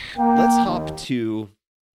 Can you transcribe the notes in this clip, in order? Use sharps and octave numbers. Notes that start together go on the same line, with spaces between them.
A#3 G5
D#2